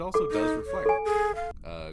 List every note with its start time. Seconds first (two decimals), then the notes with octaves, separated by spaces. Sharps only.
0.14 A4 D6
0.32 D#4
0.67 C#5
0.86 A4 G#5
1.05 G#4
1.35 F5